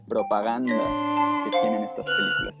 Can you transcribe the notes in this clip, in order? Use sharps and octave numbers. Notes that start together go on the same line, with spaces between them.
G5
D4 C#5 C6 A#6 B6
A5
C5 F5 F#5
B4 F6 F#6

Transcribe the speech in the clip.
propaganda que tienen estas películas.